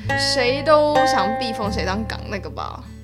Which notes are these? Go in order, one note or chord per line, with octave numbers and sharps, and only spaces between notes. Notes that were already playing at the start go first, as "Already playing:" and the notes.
C#4
C4